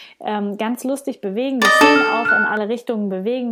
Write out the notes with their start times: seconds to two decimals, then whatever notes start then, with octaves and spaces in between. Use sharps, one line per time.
1.62 D5 D#5
1.81 D4 A4
1.96 F6
2.25 F6 F#6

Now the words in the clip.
ähm, ganz lustig bewegen, die Zehen auch in alle Richtungen bewegen.